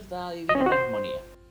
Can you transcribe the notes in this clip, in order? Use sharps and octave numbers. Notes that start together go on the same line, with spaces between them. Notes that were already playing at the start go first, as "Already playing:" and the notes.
D#5
C#4
C4
F#4
C5